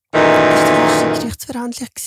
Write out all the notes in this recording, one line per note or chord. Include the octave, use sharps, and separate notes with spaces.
F#2 A#2 D#3 E3 A3 D#4